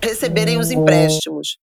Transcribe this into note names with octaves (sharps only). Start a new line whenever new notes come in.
E3
D#3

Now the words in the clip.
receberem os empréstimos.